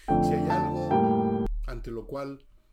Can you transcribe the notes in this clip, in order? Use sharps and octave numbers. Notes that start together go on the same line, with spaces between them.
F2 D3 A3 G5
A5
A2 G3 A#3 G5